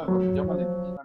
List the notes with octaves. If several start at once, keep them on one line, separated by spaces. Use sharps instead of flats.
F#3
F3